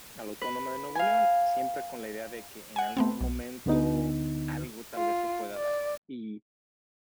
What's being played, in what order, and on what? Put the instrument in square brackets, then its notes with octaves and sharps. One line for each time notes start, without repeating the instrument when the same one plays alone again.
[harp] B4
F5 G#5
[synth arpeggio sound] F#5 G#5
A3 B3 C4
B1
[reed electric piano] D2 D3 B3 D#4
[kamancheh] F4
D5